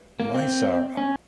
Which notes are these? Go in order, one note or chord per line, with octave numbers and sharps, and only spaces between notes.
A#3
C4
C#4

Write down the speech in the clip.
my sorrow.